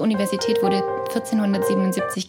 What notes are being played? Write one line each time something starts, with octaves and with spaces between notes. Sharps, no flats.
C5
A#4
G4
C5
A#4
C5
D5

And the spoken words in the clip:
Universität wurde 1477